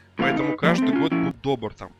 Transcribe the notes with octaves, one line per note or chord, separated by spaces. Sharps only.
A2 C3 E3 A3 F5
D#4 B4
F3 G3 A#3
A3 C4
C#4 F4
F3 C#4 E4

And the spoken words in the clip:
Поэтому каждый год будь добр там.